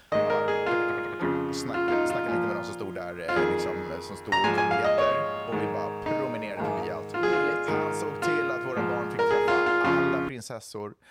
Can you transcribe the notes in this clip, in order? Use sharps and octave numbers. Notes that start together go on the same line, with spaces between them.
G#2 D#3 D#5
A#4
G#4
F4
F2 C#3 F3
F4
F4
D#4
F4
A#2 F3
F4
F2 D#3 G#4
A#5
G#2 F3 G#5
G#5
F5
D#5
C#5
G#2 D#3
D#4
G#2 D#3
F4
G#4
F4
G#2 D#3
F4
G#2 F3
A#4
G#4
F4
F4
F2 C#3 F3 F4